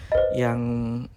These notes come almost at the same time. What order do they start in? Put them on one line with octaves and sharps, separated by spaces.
D#5 B4 C5